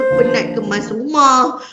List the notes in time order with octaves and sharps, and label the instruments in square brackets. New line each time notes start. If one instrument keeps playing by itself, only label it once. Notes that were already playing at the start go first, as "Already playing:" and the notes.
Already playing: [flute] C5
[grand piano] D#2 D3 F3 A#3 D4